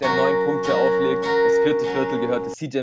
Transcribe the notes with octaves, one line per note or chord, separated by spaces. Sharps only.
F#3 C#4 F#4 A#4
F#3 C#4 F#4 A#4
F#3 C#4 F#4 A#4
F#3 C#4 F#4 A#4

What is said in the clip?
der neun Punkte auflegt. Das vierte Viertel gehörte CJ